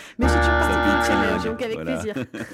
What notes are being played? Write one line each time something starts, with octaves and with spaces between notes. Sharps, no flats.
D2 A#2 D4